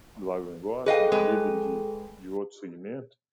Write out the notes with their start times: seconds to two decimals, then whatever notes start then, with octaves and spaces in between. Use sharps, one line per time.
0.86 G#4 A4 B4 D#5 F5 G5
1.12 G#3 B4